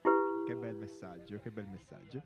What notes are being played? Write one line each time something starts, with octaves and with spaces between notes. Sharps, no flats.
E4 G4 B4